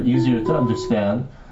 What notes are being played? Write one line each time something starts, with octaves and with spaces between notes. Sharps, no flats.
E4
F#4